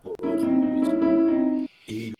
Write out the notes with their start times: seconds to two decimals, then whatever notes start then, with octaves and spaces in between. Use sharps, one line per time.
0.23 C#4 E4
0.43 C4 D#4
0.62 C4 D#4
0.82 C#4 E4
1.02 C#4 E4
1.28 C4 D#4